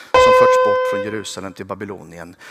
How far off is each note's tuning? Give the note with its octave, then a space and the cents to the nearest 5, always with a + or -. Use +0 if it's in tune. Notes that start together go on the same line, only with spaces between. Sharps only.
C5 -45